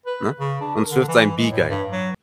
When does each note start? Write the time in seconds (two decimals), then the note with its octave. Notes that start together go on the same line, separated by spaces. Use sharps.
0.06 B4
0.40 C#3
0.61 D4
0.77 A#4
0.90 D3
1.08 E3
1.38 G#3
1.51 A2
1.69 G2
1.91 F#3